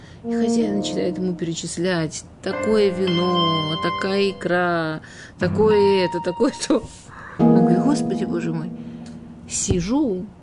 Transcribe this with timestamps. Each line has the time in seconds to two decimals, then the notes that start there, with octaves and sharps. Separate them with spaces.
0.24 A#3
0.59 D3 F3 D#4
2.51 G2 D4 C5
3.08 C6
5.41 E2 G2
5.71 A#5
7.39 E3 G#3 A#3 B3 G#4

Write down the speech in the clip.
И хозяин начинает ему перечислять, такое вино, такая икра, такое это, такое то. Он говорит, господи, боже мой, сижу,